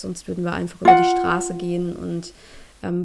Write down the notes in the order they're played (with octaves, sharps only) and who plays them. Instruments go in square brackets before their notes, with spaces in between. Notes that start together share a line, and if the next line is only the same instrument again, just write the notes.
[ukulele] F4 F#5